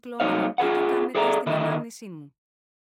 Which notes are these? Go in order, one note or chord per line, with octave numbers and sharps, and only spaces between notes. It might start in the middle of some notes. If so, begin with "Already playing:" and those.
C2 A2 F#3 D#4 C#5 F5
F4 G#4 B4 F#5
G#4 A4 D5 E5 A5 A#5
D3 D#3 E4 D#5